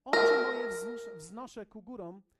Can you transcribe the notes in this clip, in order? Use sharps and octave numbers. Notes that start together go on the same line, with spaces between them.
A#4